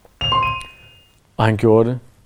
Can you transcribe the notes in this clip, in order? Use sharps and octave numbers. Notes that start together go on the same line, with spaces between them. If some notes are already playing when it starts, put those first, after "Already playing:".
F7
C6
D#7